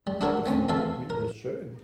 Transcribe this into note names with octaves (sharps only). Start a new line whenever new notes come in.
G3
D4 E4 F#4 A4 A#4 C#5
A3 C4 C#4
F2 E3 A4 E5 F5 A5
A#4